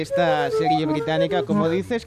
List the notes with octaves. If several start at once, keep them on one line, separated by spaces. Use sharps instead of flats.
C#5
C5
B4
A4
F#5
D#4
A#4
C#5
G#4
G#3
B4